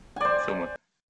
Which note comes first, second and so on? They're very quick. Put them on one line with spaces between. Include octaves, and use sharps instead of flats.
G#5 D5 C5